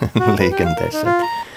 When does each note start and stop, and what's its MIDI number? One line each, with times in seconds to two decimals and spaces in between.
0.19 0.34 66
0.39 0.47 71
0.51 0.64 67
0.65 0.77 77
0.77 0.89 70
0.93 1.02 63
1.05 1.22 65
1.22 1.41 82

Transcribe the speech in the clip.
liikenteessä.